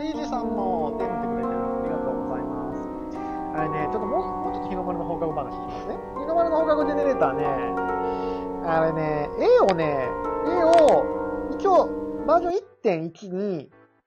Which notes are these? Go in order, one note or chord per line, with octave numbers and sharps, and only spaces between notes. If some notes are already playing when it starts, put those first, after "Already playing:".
Already playing: D4
F#3 A#3
A2
F#3
A2
F#3 A#3
F#3
F#3 C4
F#3
F#3 D4
F#3
A2
A2
G2 D#4
F#3
F#3 G4
F#3
G2 F#4
G2
F#3
F#3
G2 G4
F#3
G2
F#3
G2 F#4
F#3 G4
G4
G2 A4
G2 A#4
F#3 C5
F#3 A#4
F#2 A#4
F#2 G4
F#3 G4
F#2
G4
F#3 F#4
F#3
A#4
F#2 A4
F#3
F#3
F#3
C5
F#3 A#4
F#3
F#2
F#3
G2 A#4
G2 C5
F#3 A#4
D#3 A4
G2 A#4
C5
D#3 A#4
F#3
G2
G2
D#3
G2
G2
F#3 A4